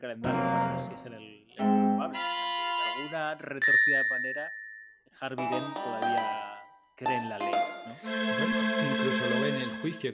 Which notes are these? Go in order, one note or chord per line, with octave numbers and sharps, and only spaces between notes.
F1 F#3 A#3 C4
G#2 G#3 C4 E5 G5
F4 F5 B5
A6 A#6
E3
D#4
G3
G5
B5
A5
F4
F5
A3 C5 G#6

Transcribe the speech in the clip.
calendario, para ver si es él el, el, culpable. O sea que de alguna retorcida manera, Harvey Dent todavía cree en la ley, ¿no? Bueno, incluso luego en el juicio